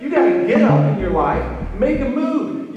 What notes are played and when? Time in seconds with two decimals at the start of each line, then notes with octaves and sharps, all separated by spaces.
0.16 F4
0.55 A3
0.69 D3
1.00 G#1
1.33 B1
1.62 D#1
1.95 E1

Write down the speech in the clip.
You got to get up in your life, make a move.